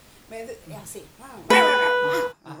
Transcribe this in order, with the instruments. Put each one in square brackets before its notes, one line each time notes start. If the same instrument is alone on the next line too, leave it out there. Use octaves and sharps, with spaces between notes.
[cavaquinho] B4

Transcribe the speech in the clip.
Me- Es así. Ah,